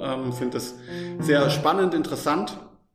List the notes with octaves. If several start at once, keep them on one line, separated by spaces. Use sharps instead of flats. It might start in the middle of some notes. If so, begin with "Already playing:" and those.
B2
F3
D#3
D3